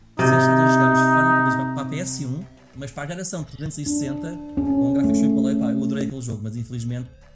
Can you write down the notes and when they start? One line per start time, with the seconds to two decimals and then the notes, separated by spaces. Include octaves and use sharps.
0.19 C3 D#4
3.86 D4
4.57 C#4
5.04 A3